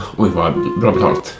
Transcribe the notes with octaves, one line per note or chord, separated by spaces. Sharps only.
F4
F4
F#4